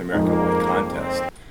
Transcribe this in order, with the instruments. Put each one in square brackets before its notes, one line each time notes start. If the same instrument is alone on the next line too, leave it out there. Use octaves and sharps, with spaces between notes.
[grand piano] F2 F3 G#3 D#4 [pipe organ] A#3
[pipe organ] C4